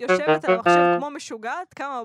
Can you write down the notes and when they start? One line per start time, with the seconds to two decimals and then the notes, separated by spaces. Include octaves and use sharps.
0.09 F#3
0.28 D#3
0.48 F#3
0.66 F3